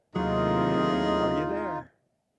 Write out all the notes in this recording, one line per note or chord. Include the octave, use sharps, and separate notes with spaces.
D#2 A2 C3 F#3 D#4 F4 G#4 D#5